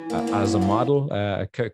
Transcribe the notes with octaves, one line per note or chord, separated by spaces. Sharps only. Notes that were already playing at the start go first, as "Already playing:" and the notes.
Already playing: E3
A#3
E2
A#3 C4
F3 E4 F#4
F4 G4
F3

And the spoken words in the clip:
as a model, uh,